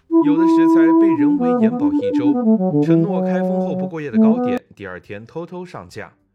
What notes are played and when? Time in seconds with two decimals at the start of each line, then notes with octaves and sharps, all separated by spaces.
0.11 E4
0.23 D4
0.35 E4
1.17 D4
1.38 B3
1.59 A3
1.70 B3
1.80 D4
1.90 D4
2.00 B4
2.11 D4
2.22 D4
2.32 B3
2.43 A3
2.57 F#3
2.72 D3
2.86 E3
3.06 F#3
4.13 A3
4.34 B3